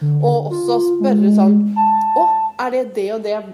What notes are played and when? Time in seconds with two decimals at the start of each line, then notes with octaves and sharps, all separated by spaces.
0.01 D3
0.51 F4
1.00 G#3
1.76 A5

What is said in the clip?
Og også spørre sånn Å, er det det og det